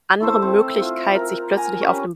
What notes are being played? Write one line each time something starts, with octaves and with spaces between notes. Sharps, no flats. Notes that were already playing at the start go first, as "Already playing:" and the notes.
A3 E4 A4 C5
C4
F4
A#4
G#5 A#5
C#4 G4 B4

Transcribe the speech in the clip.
andere Möglichkeit, sich plötzlich auf dem